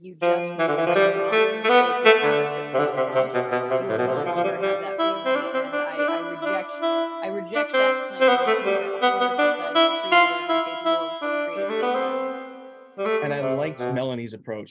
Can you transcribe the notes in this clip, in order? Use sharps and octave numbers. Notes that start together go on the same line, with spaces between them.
F3
E3
D3
E3
F3
G3
A3
A3
B3
A3
D3
C3
D3
C3
C3
B2
B2
C3
A2
B2
C3
D3
F3
F3
G3
G3
E4
C4
D4
C4
D4
D4
E4
E4
D4
E4
D4
C4
C4
B3
A3
G3
B3
B3
D4
E4
F4
E4
E4
D4
G3
A3
B3
C4
G3
A3
C3
B2